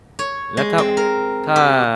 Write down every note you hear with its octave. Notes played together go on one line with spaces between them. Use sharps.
C#5
G#3
C4
A#4
G4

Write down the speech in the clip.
แล้วถ้าถ้า